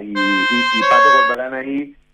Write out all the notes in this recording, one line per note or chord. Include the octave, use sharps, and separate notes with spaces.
C5
C#5